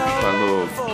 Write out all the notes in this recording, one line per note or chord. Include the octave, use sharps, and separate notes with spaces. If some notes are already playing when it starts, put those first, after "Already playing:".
B4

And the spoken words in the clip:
cuando